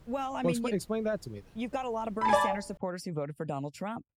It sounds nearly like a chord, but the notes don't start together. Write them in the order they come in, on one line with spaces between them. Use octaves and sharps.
B5 A5 G#5 D5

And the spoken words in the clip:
Well, I mean, explain, you, explain, that to me then. You've got a lot of Bernie Sanders supporters who voted for Donald Trump.